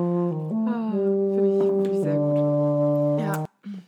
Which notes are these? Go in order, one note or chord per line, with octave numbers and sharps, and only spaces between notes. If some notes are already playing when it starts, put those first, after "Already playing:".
Already playing: F3
D#3
A3
G3
D3
D#3